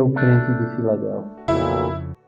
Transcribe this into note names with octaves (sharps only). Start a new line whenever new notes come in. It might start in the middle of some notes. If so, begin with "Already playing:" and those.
A3 D4
B1 F2 A#2 C#3 E4